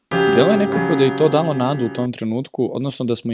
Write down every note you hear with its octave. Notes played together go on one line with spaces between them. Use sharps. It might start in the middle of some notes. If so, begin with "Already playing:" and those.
C#3 F#3 G4
C#3 F#3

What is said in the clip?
Delo je da- nekako da je to dalo nadu u tom trenutku, odnosno da smo